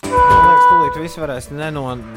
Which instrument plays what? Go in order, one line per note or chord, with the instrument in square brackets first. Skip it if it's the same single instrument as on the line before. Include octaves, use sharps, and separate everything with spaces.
[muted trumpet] B4